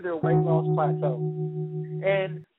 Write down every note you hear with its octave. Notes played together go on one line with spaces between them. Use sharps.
D#3 F#4